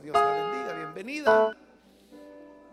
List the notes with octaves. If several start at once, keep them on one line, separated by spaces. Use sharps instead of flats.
G#4 F5 D#6
A3 B5 F#6